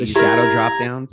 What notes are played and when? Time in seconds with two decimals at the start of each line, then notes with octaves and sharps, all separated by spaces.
0.16 E4 G4 A#4 A#5 G#6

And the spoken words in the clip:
The shadow drop downs.